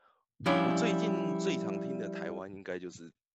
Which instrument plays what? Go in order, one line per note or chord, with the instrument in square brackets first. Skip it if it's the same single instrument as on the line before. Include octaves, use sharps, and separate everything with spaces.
[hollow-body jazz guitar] F3 G3 C#4 D4 E4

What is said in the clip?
我最近最常听的台湾应该就是